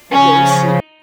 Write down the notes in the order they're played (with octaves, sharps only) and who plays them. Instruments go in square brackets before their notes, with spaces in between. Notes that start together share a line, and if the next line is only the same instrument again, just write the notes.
[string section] C#3 F3 C#4